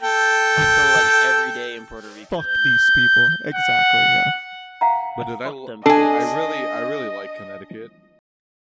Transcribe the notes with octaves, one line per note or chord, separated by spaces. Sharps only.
A4 G5
G6
F#5
F5 F#5 A#5
D4 A4 D#5 G#5